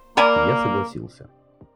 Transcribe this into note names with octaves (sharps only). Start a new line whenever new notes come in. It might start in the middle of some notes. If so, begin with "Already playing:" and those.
A#3 A#4 D5 G#5 B5